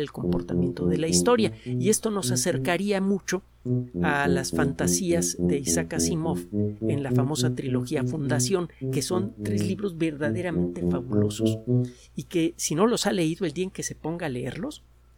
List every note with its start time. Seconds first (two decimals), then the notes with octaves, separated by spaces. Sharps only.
0.23 F2
0.51 F2
0.80 F2
1.09 F2
1.37 A2
1.65 B2
2.23 B2
2.51 C3
3.65 B2
3.95 F2
4.24 F2
4.52 E2
4.80 F2
5.10 F2
5.38 F2
5.66 E2
5.95 E2
6.23 F2
6.53 G#2
6.81 A2
7.09 B2
7.38 B2
7.67 B2
7.96 B2
8.24 B2
8.82 C3
9.10 A2
9.38 G#2
10.24 A2
10.52 F2
10.81 F2
11.11 G#2
11.39 A2
11.67 B2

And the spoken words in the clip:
el comportamiento de la historia. Y esto nos acercaría mucho a las fantasías de Isaac Asimov en la famosa trilogía Fundación, que son tres libros verdaderamente fabulosos y que si no los ha leído el día en que se ponga a leerlos,